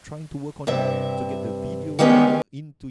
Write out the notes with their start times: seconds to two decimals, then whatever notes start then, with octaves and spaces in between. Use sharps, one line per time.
0.67 G2 C3 E5
1.99 D#3 G3 G#3 A#3 B3 C#4